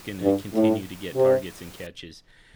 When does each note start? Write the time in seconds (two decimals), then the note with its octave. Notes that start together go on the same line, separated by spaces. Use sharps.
0.22 G2
0.54 A2
1.15 C3